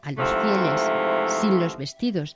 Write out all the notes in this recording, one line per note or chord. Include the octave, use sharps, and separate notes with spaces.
G#2 C3 E3 F3 A3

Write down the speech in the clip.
a los fieles sin los vestidos